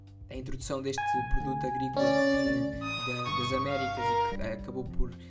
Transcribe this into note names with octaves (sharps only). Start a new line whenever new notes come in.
G#5
C#4 D5
D#6
C#6
F5
A#4